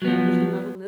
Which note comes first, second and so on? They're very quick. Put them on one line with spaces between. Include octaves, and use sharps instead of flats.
F#3 B3 F3